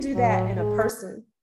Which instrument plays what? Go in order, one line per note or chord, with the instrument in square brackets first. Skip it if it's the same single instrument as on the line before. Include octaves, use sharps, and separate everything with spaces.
[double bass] A2 [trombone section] F#3
[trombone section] G#3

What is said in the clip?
do that in a person